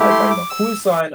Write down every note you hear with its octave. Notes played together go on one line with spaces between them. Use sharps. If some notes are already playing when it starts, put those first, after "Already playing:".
Already playing: A3 E4 G4
C6
D6
E6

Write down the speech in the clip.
halt manchmal cool sein,